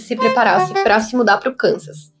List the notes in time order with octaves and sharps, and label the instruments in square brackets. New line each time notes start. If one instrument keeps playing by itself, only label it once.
[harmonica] C5
F#4
G4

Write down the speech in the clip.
se preparasse para se mudar para o Kansas.